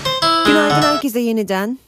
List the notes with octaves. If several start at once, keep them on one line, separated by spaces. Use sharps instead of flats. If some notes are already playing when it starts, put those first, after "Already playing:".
C5
E4
G#3
D3
E5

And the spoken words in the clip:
Günaydın herkese yeniden.